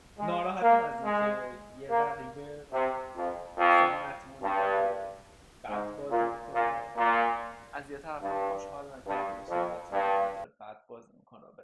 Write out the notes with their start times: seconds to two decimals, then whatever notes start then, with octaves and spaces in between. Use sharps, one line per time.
0.19 G#3
0.62 A#3
1.03 G#3
1.89 A#3
2.72 C3
3.16 F2
3.57 F2
4.42 G2
5.68 G#2
6.10 A#2
6.53 A#2
6.96 A#2
8.22 G2
9.07 G2
9.49 F2
9.91 G2